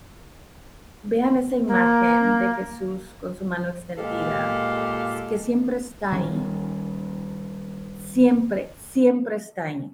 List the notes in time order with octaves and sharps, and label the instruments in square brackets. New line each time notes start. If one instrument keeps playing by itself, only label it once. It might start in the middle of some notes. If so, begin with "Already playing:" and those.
[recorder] A#3
[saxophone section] A#2 G#3 G4 A4 F5
[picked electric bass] D#3 G3 C#4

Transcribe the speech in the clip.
vean esa imagen de Jesús con su mano extendida, que siempre está ahí, siempre, siempre está ahí.